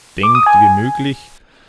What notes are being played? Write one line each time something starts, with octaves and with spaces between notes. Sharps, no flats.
D6
D#6
G#5